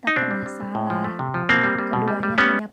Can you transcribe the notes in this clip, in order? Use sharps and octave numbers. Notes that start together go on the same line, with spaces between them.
D#4
B2 C4 D4
G3
G3
A3
A2
F3
A3
C3
F3
B2 A#3 C4
G3
G3
B2
G3
G3
G3 B3 C#4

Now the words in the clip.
tak pernah salah. Keduanya hanya